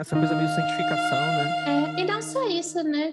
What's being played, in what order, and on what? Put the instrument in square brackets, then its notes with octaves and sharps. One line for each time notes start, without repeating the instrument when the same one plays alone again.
[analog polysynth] D#3 D#4 [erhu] F5